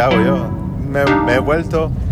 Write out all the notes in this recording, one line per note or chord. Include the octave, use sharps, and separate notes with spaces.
F#3 E4
D4 D#4 G4 F5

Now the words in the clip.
hago yo me, he vuelto